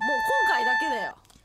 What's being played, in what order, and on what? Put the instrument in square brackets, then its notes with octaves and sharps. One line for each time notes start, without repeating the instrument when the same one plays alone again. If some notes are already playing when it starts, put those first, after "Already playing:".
[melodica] A5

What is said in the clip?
もう今回だけだよ。